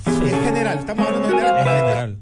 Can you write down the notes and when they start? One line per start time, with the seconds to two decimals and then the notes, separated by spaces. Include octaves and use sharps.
0.07 E3 B3 G4 G#4
0.32 C#3 C#4 A4
0.98 G#3 C4 C#5
1.29 F#4 A#4 G#5
1.42 C5 F5
1.65 B4 E5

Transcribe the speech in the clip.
Sí. Es general, estamos hablando general En para después general.